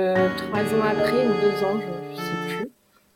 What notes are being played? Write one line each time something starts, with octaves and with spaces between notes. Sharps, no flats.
D#2 F#3 B3 C#4 A#6
D3 G#4
D#5
F3 A4